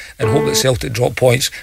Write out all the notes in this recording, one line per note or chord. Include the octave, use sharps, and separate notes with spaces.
D2 A3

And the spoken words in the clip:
and hope that Celtic drop points.